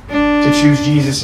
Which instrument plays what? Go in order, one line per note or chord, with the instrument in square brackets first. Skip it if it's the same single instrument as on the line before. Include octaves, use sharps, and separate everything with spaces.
[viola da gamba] D4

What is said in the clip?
to choose Jesus